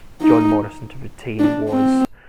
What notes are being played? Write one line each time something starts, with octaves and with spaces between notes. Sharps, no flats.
D#4
D4
C4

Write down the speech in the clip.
John Morrison to retain was